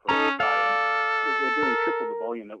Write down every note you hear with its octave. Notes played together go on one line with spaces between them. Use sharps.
C#4 D#4 A4 A#5
A4 D5 F5
A#4